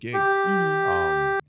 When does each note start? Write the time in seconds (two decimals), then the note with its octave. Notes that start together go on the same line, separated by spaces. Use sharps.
0.13 G4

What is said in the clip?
gig, Mm-hmm. um,